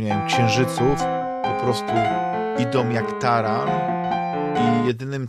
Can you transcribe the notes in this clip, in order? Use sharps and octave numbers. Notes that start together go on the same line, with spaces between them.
E3 G5
C4 G5
E3
E3 G5
C4 F#5
C4
G#3 G5
G#3
E4 F#5
F5
F#5
F3
A3
C#4
A2
G#3
G#3
G#3
F3 F#5
F3
F#5
F3 G5
D3
G#3 F#5
F5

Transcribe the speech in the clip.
nie wiem, księżyców po prostu idą jak taran i jedynym